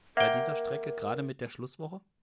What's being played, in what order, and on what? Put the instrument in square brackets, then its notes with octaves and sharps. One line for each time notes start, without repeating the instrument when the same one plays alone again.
[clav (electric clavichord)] A#3 G5 [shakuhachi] A#4 [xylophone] E5 F#5